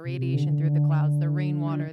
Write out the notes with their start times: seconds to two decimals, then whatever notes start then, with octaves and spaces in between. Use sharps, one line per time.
0.04 C3
0.19 C3
0.33 D3
0.49 D3
0.62 D3